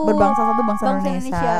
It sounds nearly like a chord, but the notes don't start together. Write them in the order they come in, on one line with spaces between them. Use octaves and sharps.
C#6 G5 D6 G#5